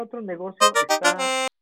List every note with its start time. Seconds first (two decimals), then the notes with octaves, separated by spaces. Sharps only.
0.61 C5 D#5
0.75 A#4 D5
0.90 D#4 G4
1.04 D4 F4
1.18 C4